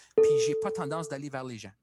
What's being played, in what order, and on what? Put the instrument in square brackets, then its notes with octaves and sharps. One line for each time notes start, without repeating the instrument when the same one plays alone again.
[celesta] A4